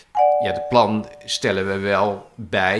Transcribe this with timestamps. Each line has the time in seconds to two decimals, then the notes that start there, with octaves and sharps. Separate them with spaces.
0.15 D5 F#5 G#5